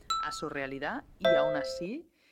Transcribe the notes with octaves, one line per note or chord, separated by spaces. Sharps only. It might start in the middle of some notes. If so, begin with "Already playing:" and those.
E6
C5 E5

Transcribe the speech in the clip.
a su realidad y aún así